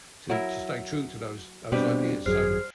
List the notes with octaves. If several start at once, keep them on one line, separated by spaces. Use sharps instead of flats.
F#3 E4 A#4
B2 G3 C4 D4 B4 C5
G#1 F#2 F#3 G#4 C5 F6 C7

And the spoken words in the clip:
to to stay true to those those ideas. So